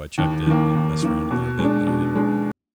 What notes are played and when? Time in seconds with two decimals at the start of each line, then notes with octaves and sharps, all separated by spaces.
0.18 D#2
0.46 D#3 A#3
0.75 D#2
1.02 D#3 A#3
1.31 B2
1.59 G#3 D4
1.87 B2
2.15 G#3 D4